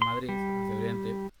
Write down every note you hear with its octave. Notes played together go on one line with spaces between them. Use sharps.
C6
G3